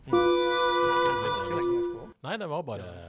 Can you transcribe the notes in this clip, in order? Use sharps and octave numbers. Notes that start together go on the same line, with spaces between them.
F4 B4 D6